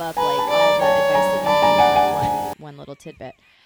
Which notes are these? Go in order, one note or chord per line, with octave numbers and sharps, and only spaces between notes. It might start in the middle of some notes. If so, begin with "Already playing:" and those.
B4 G#5 A#5
A5 B5
D5
G#5 A#5
C#5 G5 A5
G#5 A#5
D5 A5 B5
G#5 A#5
F#5 G#5
F#5 G#5